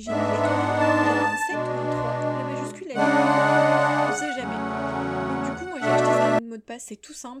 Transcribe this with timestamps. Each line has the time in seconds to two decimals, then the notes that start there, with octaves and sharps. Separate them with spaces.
0.08 G#2 G#3 B3 D4 E5
0.44 F#5
0.79 A5
1.51 B2 G#3 D4
2.94 C#3 G#3 D4 F#5
4.38 E2 C#3 F#3 A3 C#4
5.81 B2 A3 D4 E5